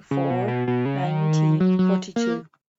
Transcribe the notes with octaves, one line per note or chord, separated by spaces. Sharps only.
C#3
B2
A#2
B2
B2
C#3
D#3
F#3
F#3
A#3